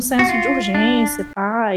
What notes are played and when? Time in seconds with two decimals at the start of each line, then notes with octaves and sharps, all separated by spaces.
0.19 F#4
0.29 F4
0.75 D4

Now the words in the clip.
senso de urgência, pá.